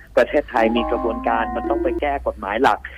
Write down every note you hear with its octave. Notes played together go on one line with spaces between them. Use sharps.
D#4 G#5
D#5 G5 C6 C#6
C4 C6
B3 F#5 C6 A#6
E4 F4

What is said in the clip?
ประเทศไทยมีกระบวนการมันต้องไปแก้กฎหมายหลัก